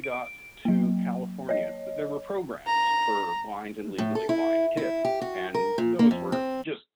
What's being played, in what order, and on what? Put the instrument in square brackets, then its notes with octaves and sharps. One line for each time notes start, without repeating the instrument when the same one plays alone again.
[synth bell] D7
F#3 A#3
C#5 D#5
[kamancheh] A#5
[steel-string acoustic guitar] A2
A4
E4
E4
G4
F#4
A#4
A#2
A#3
F2
C4